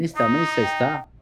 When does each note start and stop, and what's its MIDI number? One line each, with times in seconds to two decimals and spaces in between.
0.16 0.99 63
0.16 0.49 87
0.63 0.99 79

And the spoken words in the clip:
esta mesa está